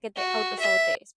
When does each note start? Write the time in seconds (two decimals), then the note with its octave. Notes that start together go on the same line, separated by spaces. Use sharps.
0.16 F#4
0.59 E5